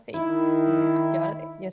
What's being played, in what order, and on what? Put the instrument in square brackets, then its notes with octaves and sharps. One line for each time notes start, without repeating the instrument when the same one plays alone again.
[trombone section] D#3 [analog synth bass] E4